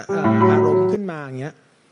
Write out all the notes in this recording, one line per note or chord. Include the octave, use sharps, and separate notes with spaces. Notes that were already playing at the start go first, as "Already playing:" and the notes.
G3
A2
F#3 B5
F#3
F#3